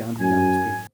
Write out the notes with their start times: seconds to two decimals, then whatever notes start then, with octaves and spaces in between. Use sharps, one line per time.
0.20 F#2 G#5